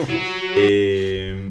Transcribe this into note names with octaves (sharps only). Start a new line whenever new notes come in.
F#3 E4
F#4
F#4
G4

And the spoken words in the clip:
Et,